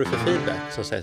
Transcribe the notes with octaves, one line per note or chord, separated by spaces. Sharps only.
F2
A#2
A2
C3
D3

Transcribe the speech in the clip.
du för feedback som säger